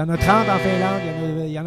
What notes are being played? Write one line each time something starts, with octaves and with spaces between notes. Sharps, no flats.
B2 E3 G4 E5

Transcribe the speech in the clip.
en a 30 en Finlande, il y en a, il y en